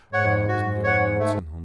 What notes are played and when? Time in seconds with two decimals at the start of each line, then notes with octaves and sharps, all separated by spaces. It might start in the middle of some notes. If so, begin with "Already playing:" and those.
0.12 G#2 C#5 F#5
0.48 F#4
0.84 C#5 F#5
1.19 A3